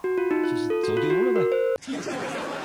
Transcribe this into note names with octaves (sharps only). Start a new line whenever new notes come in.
F#4
F4
D#4
F4
A4
F#4
F4
F#4
A#4
C5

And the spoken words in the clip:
就是走丢了呗。